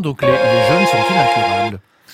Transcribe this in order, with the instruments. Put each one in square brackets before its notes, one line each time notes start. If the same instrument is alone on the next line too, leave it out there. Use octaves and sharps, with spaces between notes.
[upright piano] C#5
[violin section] F4 A#4 F5 G#5 [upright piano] C5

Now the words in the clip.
Donc les les jeunes sont-ils incurables?